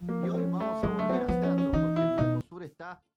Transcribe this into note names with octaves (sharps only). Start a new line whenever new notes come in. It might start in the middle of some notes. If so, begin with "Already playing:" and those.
Already playing: F3
A#3
C4
C4
C#4
A3
F#3 G#3
A3
C4
B3
F3 B3
C#4
C#4
E3 D#4
E4
B2 D#4